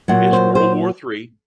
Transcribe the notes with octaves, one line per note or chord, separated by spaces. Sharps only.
A#2 F#3 A#3 F#5
C5
C5